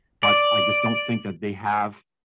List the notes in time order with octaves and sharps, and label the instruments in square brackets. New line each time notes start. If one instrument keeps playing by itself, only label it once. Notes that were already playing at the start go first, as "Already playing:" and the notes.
[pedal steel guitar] D5